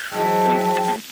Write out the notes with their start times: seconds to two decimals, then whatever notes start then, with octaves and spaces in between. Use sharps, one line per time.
0.11 E3 F#3 G#3 C5 G5 A5